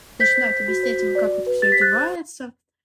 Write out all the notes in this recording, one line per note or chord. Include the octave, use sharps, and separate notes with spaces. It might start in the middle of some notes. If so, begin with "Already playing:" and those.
C5 G6 B6
C5
C5
F#4
C5
F#4
D5
F#4
B4
G4 A6
B6
C5 F#6 A6
C5